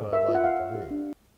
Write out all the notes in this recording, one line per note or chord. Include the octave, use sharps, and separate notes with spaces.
A#4 E5
F4
F#5
F4 F5
C#5
G4
D4